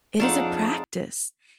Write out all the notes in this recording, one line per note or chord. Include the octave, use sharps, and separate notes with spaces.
F2 G#3 D4 D#4 A4 C#5 F5 F#5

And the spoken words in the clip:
it is a practice.